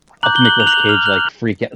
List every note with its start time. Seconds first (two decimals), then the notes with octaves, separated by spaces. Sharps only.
0.23 A#5 D6 F#6 G6 F#7
0.36 G7
0.45 F#6 F#7
0.60 F7
0.67 F#6 F#7
0.89 F6 F7
1.06 F#6 F#7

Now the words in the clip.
a Nicolas Cage like freak out.